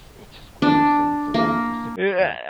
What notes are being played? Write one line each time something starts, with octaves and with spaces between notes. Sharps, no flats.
D4
A#3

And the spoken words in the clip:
It's just one of those things that they would just.